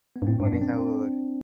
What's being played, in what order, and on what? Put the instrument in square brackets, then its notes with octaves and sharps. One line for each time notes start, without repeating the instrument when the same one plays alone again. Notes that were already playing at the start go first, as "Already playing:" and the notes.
[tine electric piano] B3
[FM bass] G2
[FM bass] A2 [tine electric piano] C4
[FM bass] G2
[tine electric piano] D4
[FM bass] F#2
[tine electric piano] C4
C4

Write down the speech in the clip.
Nih sahur.